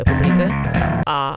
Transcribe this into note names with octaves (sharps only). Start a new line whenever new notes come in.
E2 G2 C3
F3 F#3 B3
C#2
D#1
D1 G#1 D#2 F3